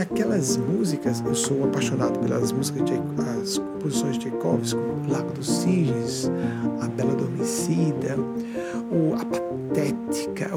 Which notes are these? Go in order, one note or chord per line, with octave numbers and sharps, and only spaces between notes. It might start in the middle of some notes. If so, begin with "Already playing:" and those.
G3 A#3 F4 A#4
C3
G3 A#3 G4
G3
D4 F4
A#2
A#3 G4 A#4
C3
G3 A#3 D4
A#2
G3 D4 F4 C5
A#2
G3 A#3 G4
D3
F3 D4 F4
D3
A#3 G4
G3
D4 G4
G3
A#3 F4
A#3
F4 A#4
A#2
A#3 F4 A#4
D3
F3 D4 A#4
D3
F3 A#3 D4
C3
A#3 F4 A#4
C3
F3 C4 A#4
A#2
A#3 D4
A#2
G3 A#3 F4 A#4
F3
A#3 G4 A#4
F3
D4 F4 A#4
C3
A#3 G4 A#4
A#3
F4 C5
A#3
F4 C5
A#3
F4 C5
C3
G3 D4 A#4
A#3
D4 A#4
G3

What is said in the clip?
aquelas músicas, eu sou apaixonado pelas músicas, as composições de Tchaikovsky, Lago dos Cisnes, A Bela Adormecida, o, a Patética,